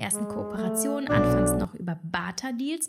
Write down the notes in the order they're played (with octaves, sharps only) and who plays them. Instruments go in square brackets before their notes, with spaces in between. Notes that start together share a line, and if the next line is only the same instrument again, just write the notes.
[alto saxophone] G#3
A3
[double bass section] B1 [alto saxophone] D4